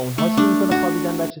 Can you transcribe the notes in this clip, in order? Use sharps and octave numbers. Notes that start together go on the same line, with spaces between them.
A3
D4
F#4